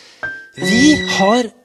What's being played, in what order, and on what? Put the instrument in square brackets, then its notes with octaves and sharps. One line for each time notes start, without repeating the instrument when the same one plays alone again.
[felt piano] G6
[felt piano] F#3 [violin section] B6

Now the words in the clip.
Vi har